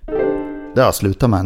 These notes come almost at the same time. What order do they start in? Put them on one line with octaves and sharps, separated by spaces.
D#4 A4 G4 C5 D4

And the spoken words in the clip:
Det har jag slutat med.